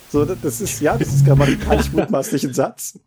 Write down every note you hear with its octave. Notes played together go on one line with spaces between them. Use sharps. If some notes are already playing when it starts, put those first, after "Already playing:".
A#2 F4
A2
C3
C#3 F#3
G#3
C#2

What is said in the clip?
So, das ist, ja, das ist grammatikalisch mutmaßlich ein Satz.